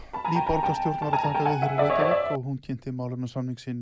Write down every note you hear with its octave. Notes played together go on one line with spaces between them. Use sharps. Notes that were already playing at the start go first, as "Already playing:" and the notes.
A5 B5
G#5 A#5
G5 A5
G#5 A#5
G5 A5
A5
G#5 A#5
G#5 A#5
G5 A5
F#5 G#5
E5 F#5
D5 E5
C#5 D#5
C5 D5
D5 E5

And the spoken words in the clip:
ný borgarstjórn var að taka við hér í Reykjavík og hún kynnti málefna samning sinn